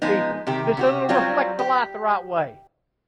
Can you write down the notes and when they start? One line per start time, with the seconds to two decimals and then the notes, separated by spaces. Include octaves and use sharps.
0.02 F3 G#3 B3 D#4
0.47 C3 D#3 G4
0.77 C3 F#4 G4
1.09 F#3 G3 C4 F4
1.59 G4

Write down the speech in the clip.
people, so it'll reflect the light the right way.